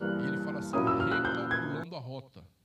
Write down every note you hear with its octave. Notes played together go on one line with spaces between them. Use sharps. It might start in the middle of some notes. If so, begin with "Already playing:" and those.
Already playing: G2 E3 G3 A#3 F6 F#6
A#2 F#3 A#3 C#4 E4 D#6
E6
F6
F#6
G6
G#6